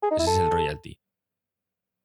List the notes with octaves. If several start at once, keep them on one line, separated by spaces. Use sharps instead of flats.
G#4
D#4
E4
A4